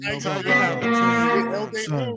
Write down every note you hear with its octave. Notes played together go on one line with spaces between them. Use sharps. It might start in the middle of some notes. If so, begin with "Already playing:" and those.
B3
A#3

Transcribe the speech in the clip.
bro, no, bro, bro, bro. they year held run. their own.